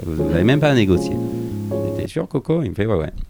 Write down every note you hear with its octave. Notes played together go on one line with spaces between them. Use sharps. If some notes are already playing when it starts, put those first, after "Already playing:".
D#3 F3 G#3 C#4 G#4 C#5
C#3
C3 F3 G#3 C#4 G#4 C#5
A#2
A#2
G#2
F3 G#3 C#4 G#4 C#5